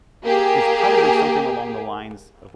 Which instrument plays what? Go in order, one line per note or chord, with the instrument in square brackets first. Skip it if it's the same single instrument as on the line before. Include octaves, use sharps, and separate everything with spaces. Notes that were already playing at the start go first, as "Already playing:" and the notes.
[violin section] A#3 G4 G#4